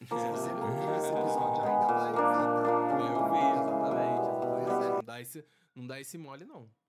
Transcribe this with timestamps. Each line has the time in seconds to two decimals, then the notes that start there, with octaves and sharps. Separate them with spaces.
0.11 F3 A#3
0.36 C3
0.62 F3 A#3
0.87 D#3
1.12 G#3 B3
1.37 D#3
1.63 G#3 B3
1.89 A#2
2.14 F3 A#3 D4
2.39 A#2
2.65 F3 A#3 D4
2.90 C#3
3.15 E3 G#3
3.41 C#3
3.66 E3 G#3
3.91 B2
4.17 G3 B3
4.42 B2
4.67 G3 B3